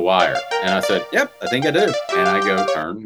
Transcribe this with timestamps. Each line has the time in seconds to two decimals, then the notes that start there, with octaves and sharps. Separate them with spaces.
0.20 C#5 D5
0.35 F5
0.51 A#4 G5
0.67 F5
0.83 D5
1.46 F5
1.62 G5
1.78 F5
1.88 E5
1.94 D5
2.09 G4 E5
2.26 F5
2.42 G5
2.58 F5
2.68 C#5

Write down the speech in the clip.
wire? And I said, Yep, I think I do. And I go turn,